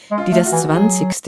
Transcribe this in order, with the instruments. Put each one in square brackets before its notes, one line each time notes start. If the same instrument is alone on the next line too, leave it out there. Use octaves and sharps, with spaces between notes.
[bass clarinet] G#3
[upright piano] F4
[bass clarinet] A3
[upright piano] F#4
[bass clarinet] E3
[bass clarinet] F#3 [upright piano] G#4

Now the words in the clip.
die das 20.